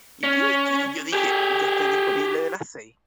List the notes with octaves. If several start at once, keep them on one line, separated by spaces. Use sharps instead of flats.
C#4
G4 G#4